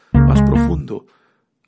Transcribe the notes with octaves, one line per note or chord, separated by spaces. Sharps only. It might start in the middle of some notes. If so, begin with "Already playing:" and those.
C#2 C#3 A#3
G#3
A#3